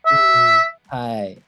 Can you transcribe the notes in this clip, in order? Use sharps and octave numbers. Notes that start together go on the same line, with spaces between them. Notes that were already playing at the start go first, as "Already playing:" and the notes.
E5